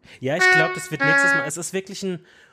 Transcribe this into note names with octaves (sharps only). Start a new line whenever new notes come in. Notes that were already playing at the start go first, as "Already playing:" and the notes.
F#4
C#4